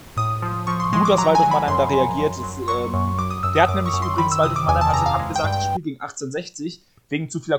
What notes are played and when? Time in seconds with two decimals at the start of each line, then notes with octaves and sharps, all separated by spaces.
0.17 A2 D#6
0.42 F3
0.67 F3 C#6
0.80 C6
0.93 G#3 C6
1.05 D6
1.18 F#3 A#5
1.35 G#5
1.43 F#3
1.51 B5
1.68 F#2 C6
1.92 F#2
2.18 F#2
2.43 F#3
2.68 F#3 C#6
2.93 F#2
3.19 F#3 D6
3.31 D#6
3.43 F#2 E6
3.56 D#6
3.68 F#2 D6
3.86 C#6
3.93 F#2
4.02 C6
4.18 D#3 B5
4.32 E6
4.43 C3 D#6
4.56 D6
4.68 E2 G#5
4.81 A5
4.93 C3 A#5
5.06 F5
5.19 G#3
5.36 G5
5.44 G2
5.52 G5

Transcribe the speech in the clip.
gut, dass Waldhof Mannheim da reagiert. Es, ähm, der hat nämlich übrigens, Waldhof Mannheim hatte ein abgesagtes Spiel gegen 1860 wegen zu vieler